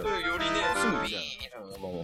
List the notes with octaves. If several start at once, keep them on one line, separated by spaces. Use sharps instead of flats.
A4
F5
E3 D#4 E4
F4 B4 A5
G3 D4 F4
C#4 D#4 A4